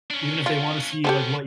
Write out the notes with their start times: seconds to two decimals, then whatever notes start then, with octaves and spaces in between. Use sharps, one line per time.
0.11 C#4 D4
0.46 F4
1.05 B3 C#4 G4 A4 C5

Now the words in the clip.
even if they want to see like what